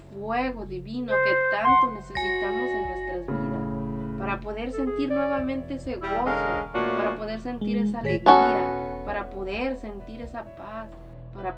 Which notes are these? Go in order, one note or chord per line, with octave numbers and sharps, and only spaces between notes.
C5
F#5 C6
F#4 G#5 A#6
A2 C#3
A4
G#4
D5
G3 E4
D3 G#3 C#4 A#4 D#5 F5
A3 A#3 C#4 D4 F4 F#4
G#3
A2 D#3 G#4 C#5 B6
B3 C#4 F#4 A4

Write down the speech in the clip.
fuego divino que tanto necesitamos en nuestras vidas, para poder sentir nuevamente ese gozo, para poder sentir esa alegría, para poder sentir esa paz, para